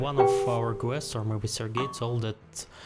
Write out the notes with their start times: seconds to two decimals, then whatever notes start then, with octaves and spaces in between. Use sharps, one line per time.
0.18 G4 B4 G5 C#6
1.77 D#5 C#6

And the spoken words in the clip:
one of our guests, or maybe Sergey, told that